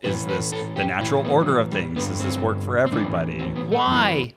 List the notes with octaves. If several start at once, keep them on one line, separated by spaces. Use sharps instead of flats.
A2 E3 B4
B4
A4
G4
A2 E3 E4
B3
F#3
G3
G3
G2 D3 B3
C4
C4
A2 E3 D4
C4
B3
A3
F#2 E3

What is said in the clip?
is this the natural order of things? Does this work for everybody? Why?